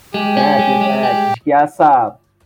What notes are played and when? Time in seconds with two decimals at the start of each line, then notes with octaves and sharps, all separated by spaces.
0.14 G#3 G4
0.37 C#4
0.59 G#3
0.81 G#3
1.03 G#3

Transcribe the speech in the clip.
né, é, de que essa